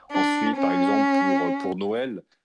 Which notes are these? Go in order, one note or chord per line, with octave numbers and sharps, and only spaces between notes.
D4
C#4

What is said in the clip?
Ensuite, par exemple pour Noël,